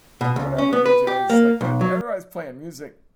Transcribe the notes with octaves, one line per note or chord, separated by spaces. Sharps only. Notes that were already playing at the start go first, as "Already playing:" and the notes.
B2
C#2
C#4
B3
B4
G4
A#3
B1
F#3